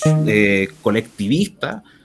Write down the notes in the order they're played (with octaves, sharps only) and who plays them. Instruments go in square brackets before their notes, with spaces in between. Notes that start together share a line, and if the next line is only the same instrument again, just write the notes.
[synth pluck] D#3 D#5